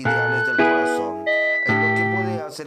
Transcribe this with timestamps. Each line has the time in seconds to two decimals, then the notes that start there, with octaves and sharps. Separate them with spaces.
0.05 A#2 A4 F#6
0.59 B3 E4 G#4
1.26 D#5 B6
1.69 A2 G4